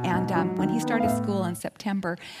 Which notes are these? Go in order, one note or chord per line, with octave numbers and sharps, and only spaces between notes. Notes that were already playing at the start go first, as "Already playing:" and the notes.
Already playing: B2
G#2
F#3
D#3
B3
F5
A2 E5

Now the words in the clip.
And um, when he started school in September,